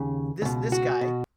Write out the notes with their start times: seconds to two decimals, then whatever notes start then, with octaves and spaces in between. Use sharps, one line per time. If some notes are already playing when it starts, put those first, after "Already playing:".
Already playing: D#2 C#3
0.42 C#2 B2
0.72 F#4
1.01 B2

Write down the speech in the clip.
this this guy.